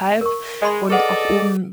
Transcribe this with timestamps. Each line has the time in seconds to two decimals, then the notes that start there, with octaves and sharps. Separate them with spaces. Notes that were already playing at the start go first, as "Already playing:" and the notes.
0.21 A#4 C#6
0.62 G#3 D#5 B5 C6
0.90 G#4 A4 B4 D5 D#5 F#5
1.39 G#4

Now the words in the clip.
halb und auch oben